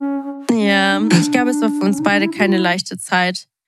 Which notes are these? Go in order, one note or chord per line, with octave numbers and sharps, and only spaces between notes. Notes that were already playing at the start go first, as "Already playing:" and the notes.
Already playing: C#4
C#4
D4
D#4
D4
C#4
D#4
D4
E4
F#4
F4
E4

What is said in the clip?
ja, ich glaube, es war für uns beide keine leichte Zeit.